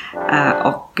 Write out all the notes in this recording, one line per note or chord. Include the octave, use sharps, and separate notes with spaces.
F2 C3 G3 D4
D4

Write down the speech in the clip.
Eh, och